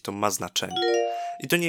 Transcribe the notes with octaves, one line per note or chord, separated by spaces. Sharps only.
F#5
F4
A#4
D5
F5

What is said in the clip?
to ma znaczenie. I to nie